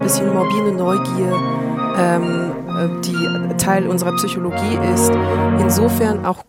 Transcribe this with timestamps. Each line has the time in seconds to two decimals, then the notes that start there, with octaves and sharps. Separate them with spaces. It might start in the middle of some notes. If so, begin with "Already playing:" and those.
Already playing: C3 D#3 G#3 C#4
0.40 C6
0.85 C3 D#3 A#3 D#6
1.31 C#6
1.77 D#6
2.22 F6
2.68 C3 F3 A#3 D#6
3.14 F6
4.05 D#6
4.51 F#2 D#3 F#3 A#3 F5
4.97 A#4